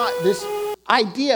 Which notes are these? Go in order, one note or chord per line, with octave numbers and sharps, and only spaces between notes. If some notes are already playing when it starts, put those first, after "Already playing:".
Already playing: B4
G#4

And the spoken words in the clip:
this idea